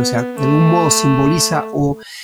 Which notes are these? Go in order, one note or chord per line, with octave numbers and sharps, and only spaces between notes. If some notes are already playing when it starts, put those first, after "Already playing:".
Already playing: B3
A3